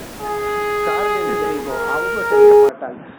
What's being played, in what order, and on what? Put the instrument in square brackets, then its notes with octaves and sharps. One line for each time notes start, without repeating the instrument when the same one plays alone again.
[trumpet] G#4
A#4
[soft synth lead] G#4